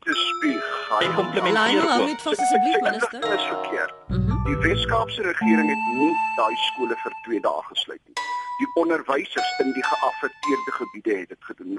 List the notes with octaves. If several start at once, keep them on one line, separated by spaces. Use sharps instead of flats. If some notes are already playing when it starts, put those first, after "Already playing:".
F4 E6
G#4 D5 E5
E3 G#3 F5 B5 C6
A#4 F#5
F#5
F#2 D#3 A#4 F5 E6
B1 G#2 F#3 G3
A5 D6
G1 G4 B4 E6
A#1 A2
A3 A5
B5
F#5
A5
C6